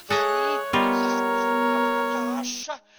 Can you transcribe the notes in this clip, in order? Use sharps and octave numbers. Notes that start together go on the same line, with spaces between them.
G#4 A4 C#5 D#5 E5 F#6
G3 B3 D#4 F4 A#4